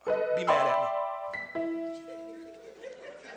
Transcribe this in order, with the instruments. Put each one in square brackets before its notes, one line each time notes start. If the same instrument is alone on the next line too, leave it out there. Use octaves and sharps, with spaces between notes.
[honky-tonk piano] A4 B4 D#5
D5 E5 G5 B5 C6 E6
B6
E4